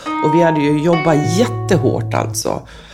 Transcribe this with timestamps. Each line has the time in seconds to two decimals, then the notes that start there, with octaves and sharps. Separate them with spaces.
0.06 D#4
0.93 F#4
1.24 A2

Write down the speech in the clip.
Och vi hade ju jobbat jättehårt alltså.